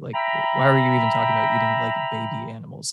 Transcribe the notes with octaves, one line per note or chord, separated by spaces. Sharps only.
E5 G5 A#5 B5